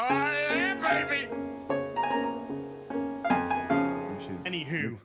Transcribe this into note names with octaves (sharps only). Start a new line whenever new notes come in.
C#3 G#5
A#3 C#4
G#5
C#3 F5
A#3 C#4
C#3 C#5
A#5
G#5
A#3 C#4 A#5
A#5
C#3
A#3 C#4
F5
F2 G#5
G#5
C#3 F3 C#4 F5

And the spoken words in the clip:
Oh, yeah, baby. Maybe she's Anywho.